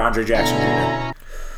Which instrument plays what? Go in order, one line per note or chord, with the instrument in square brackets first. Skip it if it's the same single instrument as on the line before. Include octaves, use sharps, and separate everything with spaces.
[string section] B2 A#5 [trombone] D3 [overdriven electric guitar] C#4 [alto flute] E4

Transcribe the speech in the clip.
Andre Jackson Jr.?